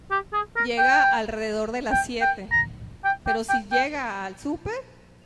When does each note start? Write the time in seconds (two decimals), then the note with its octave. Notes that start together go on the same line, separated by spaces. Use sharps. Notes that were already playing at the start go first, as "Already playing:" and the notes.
0.11 G4
0.33 G#4
0.56 A#4
0.78 G5
1.91 G5
2.21 G5
2.51 A#5
3.05 G5
3.27 G5
3.49 G5
3.72 G5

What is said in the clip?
llega alrededor de las 7. Pero si llega al súper,